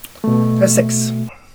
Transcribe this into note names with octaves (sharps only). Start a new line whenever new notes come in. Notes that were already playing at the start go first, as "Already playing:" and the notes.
B2 A3